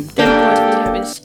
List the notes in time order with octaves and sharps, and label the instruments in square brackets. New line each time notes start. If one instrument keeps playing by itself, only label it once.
[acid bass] A#3 [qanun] D4 G5 [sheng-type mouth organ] G4 [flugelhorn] A4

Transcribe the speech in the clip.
Den, den burde vi have vidst.